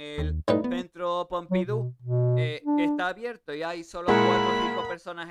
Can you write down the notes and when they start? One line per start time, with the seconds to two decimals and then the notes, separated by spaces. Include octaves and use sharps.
0.18 D#2
0.48 A2 G3 D#4 B4
0.64 B3
1.51 F#3
1.66 B2
2.02 B2
2.64 D4
4.08 A#2 G#3 E4 A#4 F#5 B5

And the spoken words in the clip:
el centro Pompidou eh, que está abierto y hay solo cuatro o cinco personas